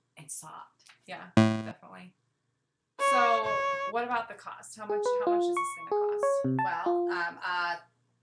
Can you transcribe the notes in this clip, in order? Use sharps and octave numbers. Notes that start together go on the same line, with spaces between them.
A2
C#5
C#5
G#4
B4
F4
C#6
G#4
C#5
C3
A5
F4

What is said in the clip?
and soft yeah, definitely. So, what about the cost? How much? How much is this gonna cost? Well, um, uh,